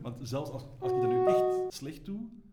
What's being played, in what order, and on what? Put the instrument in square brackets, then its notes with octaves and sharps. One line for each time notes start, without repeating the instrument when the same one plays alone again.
[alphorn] F#4
[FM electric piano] D#5